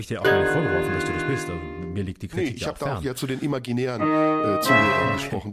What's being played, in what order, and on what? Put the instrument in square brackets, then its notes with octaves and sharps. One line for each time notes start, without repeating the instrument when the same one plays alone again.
[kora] D3 B3 D#4 [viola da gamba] D#3 F4 [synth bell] G4 [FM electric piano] F#6 G#6
[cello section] D#3 [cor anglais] D#5
[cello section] C#3 E5 [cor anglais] C5